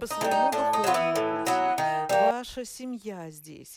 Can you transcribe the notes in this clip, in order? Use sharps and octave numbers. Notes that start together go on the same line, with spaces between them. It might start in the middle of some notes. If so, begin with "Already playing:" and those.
D#4
E3
G3
D#4
A2 D4
D#4
F#3 B3 F4
E3 E4
A2
F#3 B3
D#3
G3 A#3